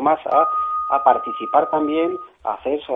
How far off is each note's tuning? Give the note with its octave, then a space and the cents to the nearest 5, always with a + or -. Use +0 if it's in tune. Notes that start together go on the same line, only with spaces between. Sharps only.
D#6 -10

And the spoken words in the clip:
más a, a participar también, a hacer